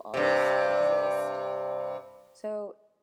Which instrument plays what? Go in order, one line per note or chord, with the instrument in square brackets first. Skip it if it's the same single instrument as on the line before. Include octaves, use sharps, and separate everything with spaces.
[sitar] G2 C3